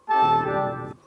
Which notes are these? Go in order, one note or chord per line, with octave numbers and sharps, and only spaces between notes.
C4 D#4 G4 A4 A5
G3 D4 G4